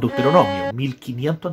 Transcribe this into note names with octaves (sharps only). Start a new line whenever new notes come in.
C#4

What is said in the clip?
Deuteronomio, 1500